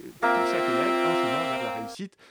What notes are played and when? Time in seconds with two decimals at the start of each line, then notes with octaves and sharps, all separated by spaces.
0.23 A#3 C4 F4 E5